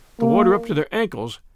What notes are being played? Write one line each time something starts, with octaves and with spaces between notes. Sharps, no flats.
A#3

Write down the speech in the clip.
the water up to their ankles,